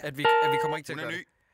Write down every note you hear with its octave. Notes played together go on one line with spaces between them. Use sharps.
A#4 A5